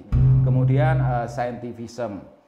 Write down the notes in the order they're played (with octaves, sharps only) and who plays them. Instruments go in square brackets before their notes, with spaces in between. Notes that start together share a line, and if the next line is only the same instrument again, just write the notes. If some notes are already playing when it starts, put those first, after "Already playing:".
[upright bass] A#1 C3